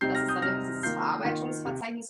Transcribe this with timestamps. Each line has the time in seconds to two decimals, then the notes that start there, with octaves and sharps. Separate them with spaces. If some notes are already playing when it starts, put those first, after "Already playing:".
0.01 C3 G3 C4 D#4 G6 C7
0.15 F6 A#6
0.28 D#6 G6
0.42 C3 G3 C4 D#4 F6 A#6
0.83 D#3 A#3 F4 G6 C7
1.25 D#3 A#3 F4
1.65 C3